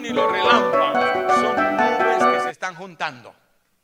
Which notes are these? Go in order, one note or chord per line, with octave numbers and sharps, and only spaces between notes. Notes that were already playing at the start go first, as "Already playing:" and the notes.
Already playing: D4
B3
A4 C#5
F#4
B4 D5
B3
D4 C#5 E5
B3 F#5
E5 G5
F#4
D5 F#5
B3
D4 E5 G5
B3 F#5 A5
F#4 E5 G5
B3 D5 F#5